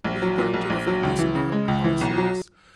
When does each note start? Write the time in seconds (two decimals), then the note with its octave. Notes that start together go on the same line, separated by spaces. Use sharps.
0.04 A#1
0.22 F#3
0.38 A#2
0.54 A#1
0.70 A#1
0.87 F#3
1.03 C#2
1.19 E3
1.35 C#3
1.52 G#3
1.68 C#2
1.84 E3
2.01 B1
2.17 F#3